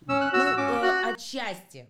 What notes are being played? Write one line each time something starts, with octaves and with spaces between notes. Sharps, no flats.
C#4 E6
F#6
F#4 E6
E6
C#4 D6
F#4 F#6